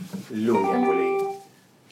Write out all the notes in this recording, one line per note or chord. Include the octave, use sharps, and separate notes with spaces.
A#4
G4
B3
G4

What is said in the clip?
lungemboli